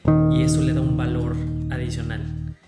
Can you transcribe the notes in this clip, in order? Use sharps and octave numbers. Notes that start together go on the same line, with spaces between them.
D#1 D#3